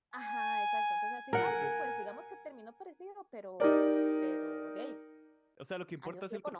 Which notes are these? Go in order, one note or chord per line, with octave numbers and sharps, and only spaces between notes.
G#5
A#4 F#5 G#5
D#4 G4 A#4 D5